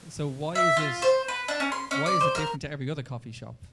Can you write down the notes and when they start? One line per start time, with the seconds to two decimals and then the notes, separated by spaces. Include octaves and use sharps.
0.55 E5
0.77 F4
1.02 C5
1.28 B4
1.48 D4
1.60 C#4
1.72 C6
1.91 C#4
2.06 D5
2.21 C5
2.35 A#4